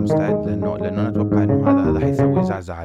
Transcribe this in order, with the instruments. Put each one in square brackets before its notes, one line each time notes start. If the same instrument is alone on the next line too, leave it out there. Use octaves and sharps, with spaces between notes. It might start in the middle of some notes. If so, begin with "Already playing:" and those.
Already playing: [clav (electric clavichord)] G#2
D#3
G#3
G#2
G#3
G#3
G#2
G#2
G#2
C#3
C#4
D#2
C#3
C#3
F#3